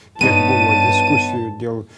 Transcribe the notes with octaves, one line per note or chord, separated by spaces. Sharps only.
G2 B3 D#4 C#5 A5 D#7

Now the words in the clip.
kiek buvo diskusijų dėl